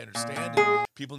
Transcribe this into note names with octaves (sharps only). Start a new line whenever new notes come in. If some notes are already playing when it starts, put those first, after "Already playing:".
A#2
A#2
G#3 G#4